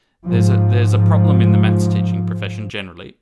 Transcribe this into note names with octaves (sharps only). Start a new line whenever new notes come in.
G#2 F3